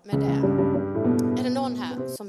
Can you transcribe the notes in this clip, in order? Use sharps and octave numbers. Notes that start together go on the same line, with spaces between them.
C#2 C#3
C#2 C#3
G2 G3
G2 G3
G2 G3
A2 A3
B2 B3
B3
C3 C4